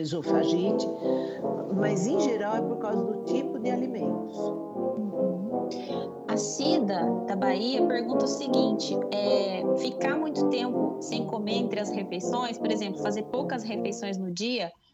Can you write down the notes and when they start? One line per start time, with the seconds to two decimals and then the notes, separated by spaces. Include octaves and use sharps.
0.24 E3 G3 A#3 C#4 E4
0.61 E2 C3 E3 A3 C4
0.99 C3 E3 G3 C4
1.37 F#2 C#3 E3 A3 C#4
1.74 E2 C3 D#3 G3
2.11 E3 G#3 C#4
2.48 D#3 F#3 A#3 C#4
2.86 A#2 G3 A#3
3.23 E3 G3 C4 F4
3.60 E2 B2 G3
3.98 A2 F3 A3 D4 F4
4.36 E3 G#3 C#4
4.72 A#2 G3 C4 F4
5.10 C#3 E3 G#3 C4
5.47 E2 B2 G3 B3
5.85 F#2 C#3 F3 A#3 C#4
6.23 D#3 G#3 C4
6.59 G2 D3 G3 C4 D#4
6.97 A#2 F#3 A#3
7.34 B2 G#3 C4
7.72 E3 A3 D4 F4
8.09 A2 E3 G#3 C#4
8.47 D#3 G3 C4 E4
8.84 D3 G3 B3
9.21 B2 G#3 C4
9.58 E3 G3 C4
9.96 D3 F3 A3 C4 F4
10.33 D3 G3 B3 D4
10.70 C3 F3 A3 C4 D#4
11.08 F#2 D#3 G3
11.45 F#2 C#3 E3 G3
11.82 B2 F#3 A3 D4 F4
12.20 A2 F3 G#3 B3 E4
12.58 G#2 F3 A#3 D#4
12.95 F2 D3 F3 G#3
13.32 E2 C#3 F3
13.69 A#2 F3 A#3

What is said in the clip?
esofagite, mas em geral é por causa do tipo de alimentos. Uhum. A Cida, da Bahia, pergunta o seguinte: é, ficar muito tempo sem comer entre as refeições, por exemplo, fazer poucas refeições no dia,